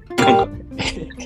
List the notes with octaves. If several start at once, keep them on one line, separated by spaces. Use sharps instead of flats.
A#2 G3 F5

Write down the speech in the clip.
なんかね、